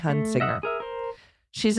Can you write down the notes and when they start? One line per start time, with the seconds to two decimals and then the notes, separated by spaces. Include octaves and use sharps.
0.09 A3
0.40 D#5 E5 F#5 D#6
0.63 G#4 A#4 E5
0.80 A#4 C5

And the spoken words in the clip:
Hunsinger. She's